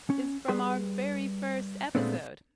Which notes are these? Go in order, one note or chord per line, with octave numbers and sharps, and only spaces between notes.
C#4
G3 G#4 B4 C6
A#2 G#3 A3 B3 C4 D4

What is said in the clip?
is from our very first episode.